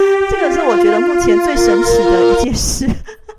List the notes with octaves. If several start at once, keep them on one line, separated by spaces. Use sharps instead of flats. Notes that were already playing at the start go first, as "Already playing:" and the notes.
Already playing: G4
F4
F4
A#4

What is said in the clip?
这个是我觉得目前最神奇的一件事，